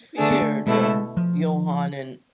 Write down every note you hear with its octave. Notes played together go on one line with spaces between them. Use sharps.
D3 A3 D4 G#4
B3
A3
B2 G#3 A3 E4 A4
F3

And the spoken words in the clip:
feared Johanan,